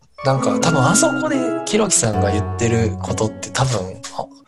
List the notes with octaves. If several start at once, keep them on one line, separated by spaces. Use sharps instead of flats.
D5 C#6
A3 C4 B4
C3 D#4 F6
E4 G#4 E5
F#2
C#4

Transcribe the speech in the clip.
なんか、多分あそこで、キロキさんが言ってることって多分、あ